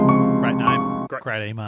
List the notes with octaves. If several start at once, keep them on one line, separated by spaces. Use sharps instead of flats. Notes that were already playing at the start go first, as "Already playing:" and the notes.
Already playing: C#2 C3 F3 G#3 C6
C#6
C#6